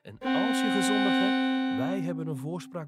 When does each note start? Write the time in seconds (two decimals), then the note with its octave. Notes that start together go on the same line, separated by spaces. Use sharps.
0.23 C4 F#5